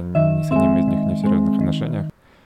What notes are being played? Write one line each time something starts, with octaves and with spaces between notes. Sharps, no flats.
D#3 E5
G#3 C4 E5
D#3
G#3 C4
D#3